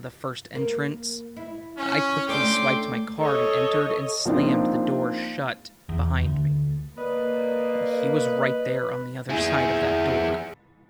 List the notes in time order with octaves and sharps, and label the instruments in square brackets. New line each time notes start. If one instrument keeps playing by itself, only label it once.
[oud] A#3
E4
[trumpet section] C#4
[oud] A3 C#4 D4 [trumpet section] G5 C6 D6
[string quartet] A4 C#5 D#5
[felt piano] F3 A#3 C4 D4 D#4 F4
[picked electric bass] E2
D2
[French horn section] A#3 [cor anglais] B4 [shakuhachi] D5 [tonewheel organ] D#5
[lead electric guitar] E4 G#4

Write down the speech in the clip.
the first entrance, I quickly swiped my card and entered and slammed the door shut behind me. He was right there on the other side of that door.